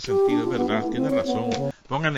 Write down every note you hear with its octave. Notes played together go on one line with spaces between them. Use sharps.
G4
D4
F4
B3
A3
E4
C4
C#5
B3
A#3
C#3